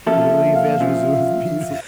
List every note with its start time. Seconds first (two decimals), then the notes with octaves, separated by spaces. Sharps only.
0.07 F3 A#3 C#4 F4 A4 E5
0.55 F5
0.80 C#3 F3 E5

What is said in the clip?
eu não- invejo, mas eu admiro